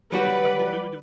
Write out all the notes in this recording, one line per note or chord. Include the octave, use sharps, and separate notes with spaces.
F#3 G3 F#4 B4 D5